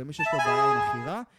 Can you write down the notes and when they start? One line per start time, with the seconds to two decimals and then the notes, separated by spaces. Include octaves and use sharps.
0.19 A5
0.26 E5
0.32 B5
0.39 G#5
0.45 G#4